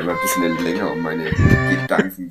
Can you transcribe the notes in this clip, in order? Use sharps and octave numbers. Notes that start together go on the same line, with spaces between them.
C5
A#4
C3 D5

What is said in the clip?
immer ein bisschen länger, um meine Gedanken